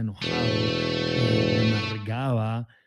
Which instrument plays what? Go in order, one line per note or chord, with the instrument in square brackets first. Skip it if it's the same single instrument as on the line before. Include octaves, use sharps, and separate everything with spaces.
[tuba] E1 [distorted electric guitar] A3